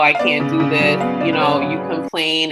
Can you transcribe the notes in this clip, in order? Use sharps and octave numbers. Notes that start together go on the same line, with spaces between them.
F5
B3 D5
C#3
C#3
F#3
B3 F5
C#3 D5
B4
C#3 C#5
F#3 C#5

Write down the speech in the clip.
I can't do this, you know you complain